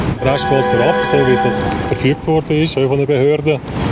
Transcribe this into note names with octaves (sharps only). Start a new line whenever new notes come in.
G#3 F#4 B4 G5 G#6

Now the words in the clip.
Restwasser ab, so wie das verfügt worden ist von den Behörden.